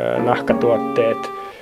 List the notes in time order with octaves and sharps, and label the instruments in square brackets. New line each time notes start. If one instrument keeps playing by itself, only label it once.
[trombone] C#3 [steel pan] A#3 E4 A5
[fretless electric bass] A#3 [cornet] G4 [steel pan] C#5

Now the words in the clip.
nahkatuotteet,